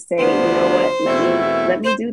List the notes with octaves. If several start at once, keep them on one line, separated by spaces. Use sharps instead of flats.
D2 C3 F3 B3 D4 C5
E2 B2 A3 C4 E4
C5